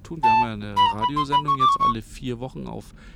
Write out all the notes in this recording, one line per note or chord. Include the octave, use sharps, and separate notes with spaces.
A5
B5
A#5
B5
C6
B5
C#6
D6
C#6
C#6